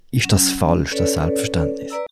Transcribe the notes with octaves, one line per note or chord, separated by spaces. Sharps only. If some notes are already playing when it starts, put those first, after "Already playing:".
F#3 C#4
C#4 A4 B4 C#5 D5
B4 D5 A#5 E6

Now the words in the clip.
Ist das falsch, das Selbstverständnis?